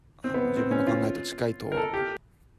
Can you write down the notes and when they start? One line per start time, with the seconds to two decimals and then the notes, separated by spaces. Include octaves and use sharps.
0.24 C4
0.34 B3
0.56 C4
0.71 C#4
0.87 F4
1.72 A#4
1.77 A4
1.94 G4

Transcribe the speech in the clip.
あの、自分の考えと近い党は、